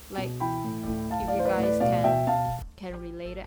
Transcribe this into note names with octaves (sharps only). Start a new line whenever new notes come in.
B2
E3 G5 B5
A2
A2
A2 F5 A5
D5 F5
E3
C5
B4 D5
A2
B4 D5
B2 D5 F5
B2 E5 G5
B2 F5 A5